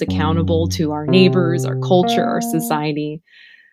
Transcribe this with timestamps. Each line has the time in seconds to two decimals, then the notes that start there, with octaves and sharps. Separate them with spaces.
0.08 F#2
1.08 C3
2.03 A#3